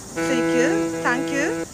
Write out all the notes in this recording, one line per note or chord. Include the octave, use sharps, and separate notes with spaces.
E3
E3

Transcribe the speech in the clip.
追求探求、